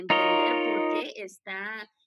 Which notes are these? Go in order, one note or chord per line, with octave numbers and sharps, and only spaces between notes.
D#4 F4 A#4 C#5 D#5